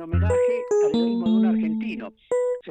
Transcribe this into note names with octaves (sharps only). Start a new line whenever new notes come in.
F2
B4
G#4
A#3
A3
B4